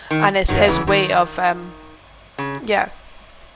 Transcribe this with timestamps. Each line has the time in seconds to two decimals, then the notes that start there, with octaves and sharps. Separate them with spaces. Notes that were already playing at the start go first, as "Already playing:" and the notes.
0.11 D#3
0.48 D#3 F#3
0.68 C#3 E3
0.87 D#3
2.38 C#3